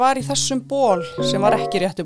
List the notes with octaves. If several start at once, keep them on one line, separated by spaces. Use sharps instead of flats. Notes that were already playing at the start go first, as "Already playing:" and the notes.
C#3
B4
D3 B3 F#4 C#5
G4 A#4 F5